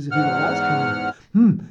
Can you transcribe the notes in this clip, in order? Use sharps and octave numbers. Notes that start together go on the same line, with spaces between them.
E2 G#2 F#5 F6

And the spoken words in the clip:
sich überall auskennen. Hm,